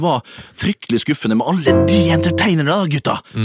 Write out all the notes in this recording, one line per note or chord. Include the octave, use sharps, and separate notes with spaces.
F#2 E4 C5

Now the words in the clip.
var fryktelig skuffende med alle de entertainerne, da, gutta!